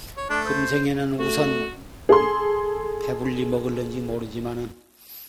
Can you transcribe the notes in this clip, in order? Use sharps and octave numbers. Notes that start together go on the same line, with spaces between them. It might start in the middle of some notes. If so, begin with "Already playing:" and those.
C#5
A3 D4
C5
A3 F#4
G#4 A4 C6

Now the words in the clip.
금생에는 우선 배불리 먹을는지 모르지만은